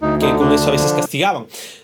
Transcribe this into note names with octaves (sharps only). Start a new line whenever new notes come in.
D2 D#4
D3 D#4
D2 D4
D3
F3